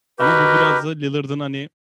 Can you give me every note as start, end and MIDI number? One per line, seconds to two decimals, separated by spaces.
0.19 0.79 63
0.19 0.79 66
0.19 0.79 67
0.19 0.79 70
0.19 0.79 71